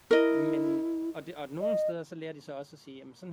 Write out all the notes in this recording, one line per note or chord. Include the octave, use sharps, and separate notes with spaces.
E4 A#4 D#5
D#5